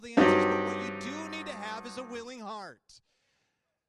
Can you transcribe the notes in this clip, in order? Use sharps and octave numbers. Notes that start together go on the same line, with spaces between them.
G2 F#3 C4 D#4 G4